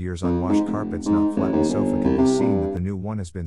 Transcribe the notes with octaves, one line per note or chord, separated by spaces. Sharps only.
F2
G#2
F1
G#2
A1
D#2
G1
C2
C3
G2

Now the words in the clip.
years unwashed carpets, not flattened sofa can be seen that the new one has been